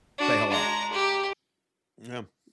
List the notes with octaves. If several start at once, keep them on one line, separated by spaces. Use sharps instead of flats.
D4 F#4
G#3 A#5
G4